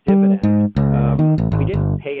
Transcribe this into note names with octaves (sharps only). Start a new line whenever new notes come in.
G3
G#2
C#2
D#3
A1
G#1
G1